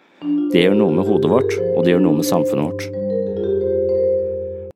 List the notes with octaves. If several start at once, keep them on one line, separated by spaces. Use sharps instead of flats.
F3 D4
F4
C5
F3 A#4
G4
G2 F4
G4
G2 G#4
A#4
F3 C5
D#4
F3 D4
F3 C5
G2
G3 C5
A#4
F2 G#4
F4
G4
F2 C5
C5
F2 A#4
F2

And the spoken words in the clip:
Det gjør noe med hodet vårt, og det gjør noe med samfunnet vårt.